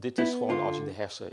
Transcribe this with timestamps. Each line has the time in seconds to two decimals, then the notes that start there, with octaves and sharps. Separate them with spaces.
0.18 B3 E4
0.49 D3 F4